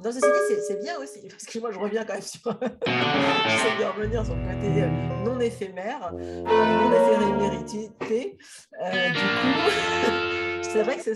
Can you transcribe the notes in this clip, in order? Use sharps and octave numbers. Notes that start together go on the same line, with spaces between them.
G#4 D5
B2
D3
G2 C#3
A4
A2
C3
A1 E2 B2
D#3
C5
F2
A3 A4 B4 A#5
A#3 C#5
D2
B3
A#3 D4
F4 A4